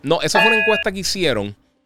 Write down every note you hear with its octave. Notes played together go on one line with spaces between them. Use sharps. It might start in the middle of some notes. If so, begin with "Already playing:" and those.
E5 A5 G#6 D#7 F7